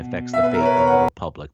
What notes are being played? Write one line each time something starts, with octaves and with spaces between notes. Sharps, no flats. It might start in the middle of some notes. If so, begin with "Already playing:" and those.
Already playing: B2
B2 E5
B4
A#4
C#5
B4
C#5
F#5